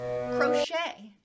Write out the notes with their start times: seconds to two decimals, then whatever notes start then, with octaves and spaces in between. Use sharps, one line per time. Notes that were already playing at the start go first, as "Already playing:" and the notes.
Already playing: B2
0.16 B3
0.45 D4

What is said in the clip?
Crochet.